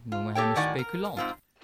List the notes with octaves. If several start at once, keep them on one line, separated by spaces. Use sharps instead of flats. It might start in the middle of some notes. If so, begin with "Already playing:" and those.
F4
G4 A4 C#5 G5
A2 D#3 F#4 D5 F#5 G#5
A#4
G#2 C4 F4